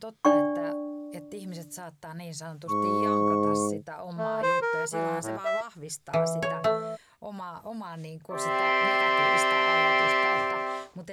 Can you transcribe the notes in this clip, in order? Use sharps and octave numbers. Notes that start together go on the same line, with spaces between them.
D4 D5 G5 C#6
G#2 C#6
A3
C5
A#4
E3
A2
E5
E3
C#5
A3
C4 G4 D5 E5 C6